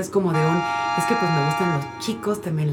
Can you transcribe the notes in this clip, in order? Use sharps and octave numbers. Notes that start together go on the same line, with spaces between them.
F5 G#5 A#5 D6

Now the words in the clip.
es como de un, es que pues me gustan los chicos, también